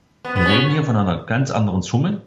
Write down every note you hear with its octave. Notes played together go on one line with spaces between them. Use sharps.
B3
B3
C#4